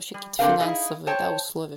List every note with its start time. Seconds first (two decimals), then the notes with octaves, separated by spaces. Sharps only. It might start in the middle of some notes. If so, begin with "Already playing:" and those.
0.14 G3
0.39 D3 A3 C4 A#4 C5 F5
0.59 D#4 E4 G#4 A4 D#5 F5
1.07 C5 C#5 G5 A5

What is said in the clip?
вообще какие-то финансовые да, условия,